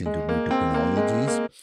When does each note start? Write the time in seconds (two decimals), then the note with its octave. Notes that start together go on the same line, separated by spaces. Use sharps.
0.06 G#3
0.29 A#3
0.51 C4
0.74 A#3
0.97 G#3
1.28 A#3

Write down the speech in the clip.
into new technologies,